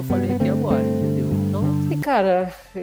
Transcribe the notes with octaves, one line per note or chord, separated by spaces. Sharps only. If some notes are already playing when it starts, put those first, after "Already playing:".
Already playing: C3
G2 G3 B3
B3
D3 A3 C4
G2 A3 C4
D3
G2
D3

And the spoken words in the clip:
eu falei aqui agora, entendeu? Então, e, cara,